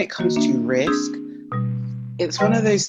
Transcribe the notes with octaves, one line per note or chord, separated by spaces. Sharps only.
D#3 A#3 F#4
A#3 D4 E5
C4 D4 G#4 D#6 E6 G6
B2 G3
C#3 G3 B4 D#5 G5 C6